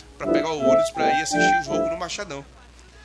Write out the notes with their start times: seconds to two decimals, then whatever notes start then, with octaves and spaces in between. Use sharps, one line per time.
0.24 G2 D3 F3 B3 E4 E5
0.60 B2 A3 C4 E5
0.95 C2 B2 A3 E4 G5
1.32 G2 D3 F3 A3 D4 G5
1.68 G2 F3 A3 E4 E5